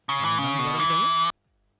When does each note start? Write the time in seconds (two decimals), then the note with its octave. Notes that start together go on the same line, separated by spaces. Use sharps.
0.09 C#3
0.24 E3
0.38 C#3
0.59 B2
0.78 E3